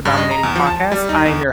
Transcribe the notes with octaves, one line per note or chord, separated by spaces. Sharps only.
G2
D#5
A#5
E2
F3
A5
G3
D#4
E2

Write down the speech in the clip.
Dominating podcast. I am your